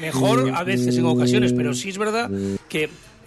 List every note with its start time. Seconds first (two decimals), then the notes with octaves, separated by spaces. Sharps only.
0.14 C3
0.67 B2
2.25 G2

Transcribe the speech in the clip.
Mejor a veces, en ocasiones, pero sí es verdad que